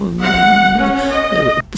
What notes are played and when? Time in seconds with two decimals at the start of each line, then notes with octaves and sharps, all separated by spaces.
0.21 F#5
0.77 C#4
1.09 D#5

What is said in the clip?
mm, y,